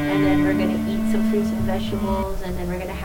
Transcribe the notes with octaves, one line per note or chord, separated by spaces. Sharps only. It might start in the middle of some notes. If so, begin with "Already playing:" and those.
Already playing: D3
A3
G#3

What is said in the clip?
and then we're going to eat some fruits and vegetables, and then we're going to